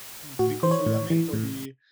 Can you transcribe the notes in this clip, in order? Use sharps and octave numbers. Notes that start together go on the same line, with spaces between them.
A2 F#4
E3 C5
C#5
A2
E3
A2